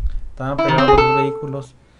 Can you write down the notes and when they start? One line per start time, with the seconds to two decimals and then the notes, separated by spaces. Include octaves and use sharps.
0.58 E4
0.68 D#3
0.78 C4
0.88 G#4
0.98 A4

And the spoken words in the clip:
Estaban pegados los dos vehículos.